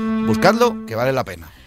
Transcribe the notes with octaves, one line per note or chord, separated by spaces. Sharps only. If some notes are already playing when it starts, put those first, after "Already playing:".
Already playing: A3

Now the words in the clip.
Buscadlo, que vale la pena.